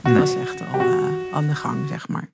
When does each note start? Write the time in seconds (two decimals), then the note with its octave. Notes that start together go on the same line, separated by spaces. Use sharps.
0.05 F#4
0.74 G4
0.80 F#4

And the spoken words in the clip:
Het was echt al aan de gang, zeg maar.